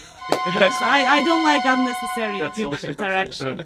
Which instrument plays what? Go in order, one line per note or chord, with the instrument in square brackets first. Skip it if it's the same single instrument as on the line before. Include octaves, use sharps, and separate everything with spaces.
[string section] F#5 C6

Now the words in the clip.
okay. So I, I don't like unnecessary That's human also interaction.